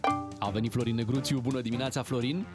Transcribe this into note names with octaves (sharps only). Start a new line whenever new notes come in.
D4 G5